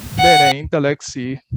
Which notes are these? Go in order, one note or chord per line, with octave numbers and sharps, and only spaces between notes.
F#5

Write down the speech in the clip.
bene intellexi